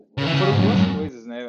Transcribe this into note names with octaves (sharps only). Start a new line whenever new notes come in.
C#3
E3
C#3
G#2
F#2
G#2
F#2